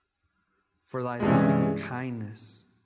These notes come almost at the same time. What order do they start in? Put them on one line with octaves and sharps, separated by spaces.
G#3 G2 E3 C3 C#4